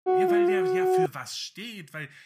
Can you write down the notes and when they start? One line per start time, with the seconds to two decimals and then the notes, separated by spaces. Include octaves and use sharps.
0.06 F#4
0.28 F4
0.48 F#4